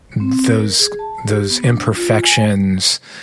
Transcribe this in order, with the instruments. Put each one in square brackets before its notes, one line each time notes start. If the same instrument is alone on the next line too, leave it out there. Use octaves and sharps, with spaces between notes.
[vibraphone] C4
A#4
G#4
A5
G4
B3
D4
F4
G#5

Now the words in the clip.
those those imperfections